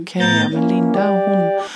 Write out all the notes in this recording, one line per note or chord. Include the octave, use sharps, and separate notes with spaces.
A2 B3 A#5 G6 A6
E3 A#3 C#4
G4 D5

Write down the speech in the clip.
okej, ja men Linda hon,